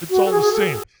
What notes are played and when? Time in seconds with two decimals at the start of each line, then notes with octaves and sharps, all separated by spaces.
0.10 F#4
0.25 A4
0.31 G#4
0.41 G#4
0.52 A4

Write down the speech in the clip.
It's all the same.